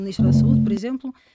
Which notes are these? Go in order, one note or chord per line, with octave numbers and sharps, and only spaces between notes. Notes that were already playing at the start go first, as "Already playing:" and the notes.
F#1 F#2 C#3 A3
A#3
A3